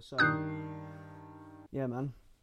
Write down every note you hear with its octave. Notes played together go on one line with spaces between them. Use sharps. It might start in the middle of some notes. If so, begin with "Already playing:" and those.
G2 D#3 D#6 F#6 G6 C7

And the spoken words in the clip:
So yeah, man,